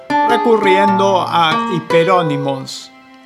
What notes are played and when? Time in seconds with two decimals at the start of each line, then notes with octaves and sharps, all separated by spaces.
0.10 D4
0.29 G#4
0.63 D4
0.88 A#2
1.51 A#3
1.90 B4